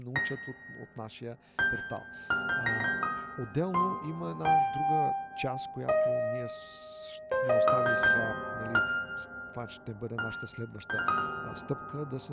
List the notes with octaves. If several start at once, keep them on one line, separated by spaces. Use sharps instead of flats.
A#6
G6
F6
G6
A#6
A#6
G6
D#6
C6
G5
D#5
C5
D#5
D#6
G6
G6
F6
F6
G6
F6
D#6
F6